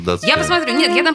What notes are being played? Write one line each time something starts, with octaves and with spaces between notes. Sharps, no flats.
D#5
F4